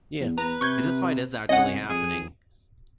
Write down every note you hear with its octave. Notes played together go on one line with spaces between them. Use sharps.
E2
E2 B4 A#5
C3 C#6 G6 G#6
C2 C#4 D#5 F#5
F2 G#4